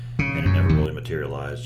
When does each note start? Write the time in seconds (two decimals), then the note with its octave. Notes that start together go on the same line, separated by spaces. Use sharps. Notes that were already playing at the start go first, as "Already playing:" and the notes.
0.19 C#3
0.45 F#2
0.69 D#2